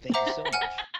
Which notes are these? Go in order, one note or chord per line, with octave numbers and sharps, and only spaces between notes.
C5 E5 F#5 A#5 D6
F#5 G#5 F6 C#7